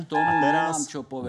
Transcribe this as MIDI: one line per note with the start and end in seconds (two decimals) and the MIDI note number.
0.13 0.69 70
0.13 0.69 80
0.13 0.69 81